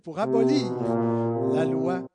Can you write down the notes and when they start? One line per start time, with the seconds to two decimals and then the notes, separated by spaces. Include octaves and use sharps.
0.22 C3
0.51 B2
0.80 A#2
1.36 C3